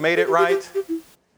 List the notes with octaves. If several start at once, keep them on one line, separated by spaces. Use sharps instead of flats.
A4
G4
G4
G4
G4
E4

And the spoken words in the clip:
made it right.